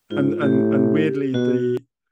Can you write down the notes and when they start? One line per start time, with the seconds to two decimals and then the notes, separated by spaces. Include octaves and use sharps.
0.11 G#2 F4
0.41 A2 G4
1.34 B2 F#4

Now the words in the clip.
and and and weirdly the